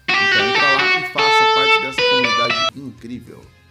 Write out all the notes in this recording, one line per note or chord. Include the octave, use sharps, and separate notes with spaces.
F#4
G4
F#4
G4
A4
G4
F#4
A4
B4
D5
E5